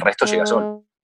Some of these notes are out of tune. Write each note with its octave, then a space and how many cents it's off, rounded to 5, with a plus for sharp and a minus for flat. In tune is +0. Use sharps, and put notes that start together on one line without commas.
G#3 +25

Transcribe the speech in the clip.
resto llega solo.